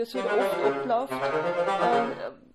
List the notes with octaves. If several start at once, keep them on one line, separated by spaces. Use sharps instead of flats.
G3
G#3
G3
F3
C#3
C3
C#3
D#3
F3
F3
G3
F3
C#3